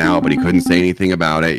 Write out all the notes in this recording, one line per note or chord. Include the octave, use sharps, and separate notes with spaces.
D#4
D4
C4
C#4
C4
C4